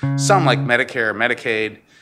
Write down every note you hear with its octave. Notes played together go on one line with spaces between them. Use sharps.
C#3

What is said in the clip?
Some, like Medicare, Medicaid,